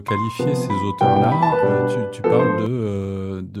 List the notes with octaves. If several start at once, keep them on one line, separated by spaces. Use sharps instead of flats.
C6
C3 F3 B3
B5
C2 B2 G3 B3 D4 G5
G5
B5
A5
B4
B2 G3 D4
G2 F3 B3 A4
C5